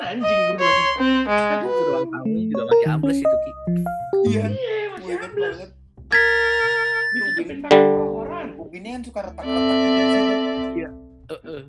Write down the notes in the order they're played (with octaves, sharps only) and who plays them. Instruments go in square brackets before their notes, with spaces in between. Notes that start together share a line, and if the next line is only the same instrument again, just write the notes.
[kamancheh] D#5
C#5 C6
C4
G#3
B4
[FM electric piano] A3
C#5
A#4
D#3
C#4
D#5
F3
F5
G4
G#2
[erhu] A#4 [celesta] G#6 B6 [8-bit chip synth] A6
[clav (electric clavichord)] D3 G3
[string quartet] C4 A4 D5 E5